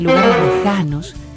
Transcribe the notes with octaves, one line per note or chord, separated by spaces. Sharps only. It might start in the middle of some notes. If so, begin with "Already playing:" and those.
C4
A4
A#3
B3
F#3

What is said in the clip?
lugares lejanos